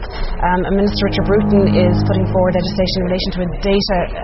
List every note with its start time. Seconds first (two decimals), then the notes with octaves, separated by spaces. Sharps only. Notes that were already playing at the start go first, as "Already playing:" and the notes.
0.77 G#1 G#2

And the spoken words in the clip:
Um, Minister Richard Bruton is putting forward legislation in relation to a data,